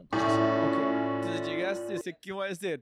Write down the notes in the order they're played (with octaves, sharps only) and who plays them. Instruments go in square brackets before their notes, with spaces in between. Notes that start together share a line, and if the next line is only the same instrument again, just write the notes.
[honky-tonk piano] A2 [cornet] C#4 [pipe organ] F4 D5